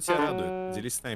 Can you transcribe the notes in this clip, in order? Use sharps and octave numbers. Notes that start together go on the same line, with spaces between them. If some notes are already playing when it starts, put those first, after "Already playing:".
F3
D3
F#3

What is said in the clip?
тебя радует? Поделись с нами,